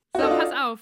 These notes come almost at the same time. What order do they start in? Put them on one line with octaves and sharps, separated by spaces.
F#4 D#4 A4 D4 F4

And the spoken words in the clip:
So, pass auf.